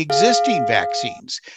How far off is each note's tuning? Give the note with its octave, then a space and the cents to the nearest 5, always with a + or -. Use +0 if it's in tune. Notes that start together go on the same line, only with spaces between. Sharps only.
G#4 +15 F5 +0